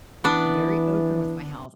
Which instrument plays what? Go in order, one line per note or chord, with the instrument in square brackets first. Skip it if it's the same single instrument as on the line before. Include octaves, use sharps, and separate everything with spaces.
[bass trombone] E3 [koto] B3 D4